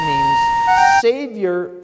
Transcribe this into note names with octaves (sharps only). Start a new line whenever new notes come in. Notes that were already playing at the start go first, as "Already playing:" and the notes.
Already playing: A#5
F#5
G5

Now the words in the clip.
means Savior